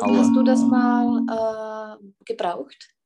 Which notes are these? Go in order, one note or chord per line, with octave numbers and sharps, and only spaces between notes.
A#3 C#4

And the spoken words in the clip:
Aua, Hast du das mal äh, gebraucht?